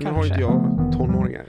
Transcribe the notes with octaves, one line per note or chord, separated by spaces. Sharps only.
F#2
C#3 F3 A3 B3
F1 D#3 E3 B3
D#2 G#2 F3 G3